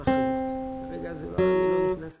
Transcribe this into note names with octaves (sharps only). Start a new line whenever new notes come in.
C4
F#3